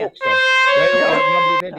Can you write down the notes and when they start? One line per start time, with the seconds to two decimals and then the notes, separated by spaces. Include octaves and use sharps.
0.22 C5
0.67 C#5
1.11 C5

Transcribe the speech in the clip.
är jag också. Ja, ja. man blir väldigt